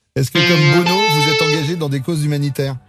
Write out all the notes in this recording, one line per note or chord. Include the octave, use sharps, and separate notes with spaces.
F3
A4